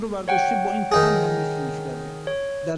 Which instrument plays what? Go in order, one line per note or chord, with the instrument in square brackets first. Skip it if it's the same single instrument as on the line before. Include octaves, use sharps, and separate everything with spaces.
[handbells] C#5 F#5 G5
[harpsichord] D#3 D#4 G#4
[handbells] C#5